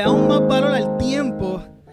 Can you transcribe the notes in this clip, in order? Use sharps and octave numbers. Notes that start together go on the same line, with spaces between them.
D#3 G#3 A#3 C4